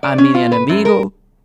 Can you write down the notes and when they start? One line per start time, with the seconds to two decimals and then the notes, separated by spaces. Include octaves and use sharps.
0.03 D5
0.18 C#4
0.35 F4
0.52 B4
0.69 F#2
0.85 A#4